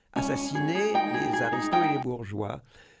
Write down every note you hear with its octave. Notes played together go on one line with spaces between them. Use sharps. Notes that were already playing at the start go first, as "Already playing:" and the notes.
C#4 G#5
C#4
G#4
G#4
D#4 G5
G#4
G#4
D#4
D#4 G5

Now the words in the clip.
assassiner les aristos et les bourgeois